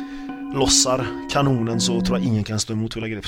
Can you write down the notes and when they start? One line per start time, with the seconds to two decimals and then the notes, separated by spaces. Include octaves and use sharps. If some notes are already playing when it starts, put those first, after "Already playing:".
Already playing: C#4
0.29 C#4
0.65 C#4
1.02 F4
1.37 C#4
1.73 F#3
2.09 F#3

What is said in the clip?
lossar kanonen så tror jag ingen kan stå emot Villa Grip.